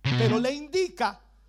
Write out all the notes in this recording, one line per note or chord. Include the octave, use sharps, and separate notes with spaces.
C#3
B2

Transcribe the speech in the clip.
pero le indica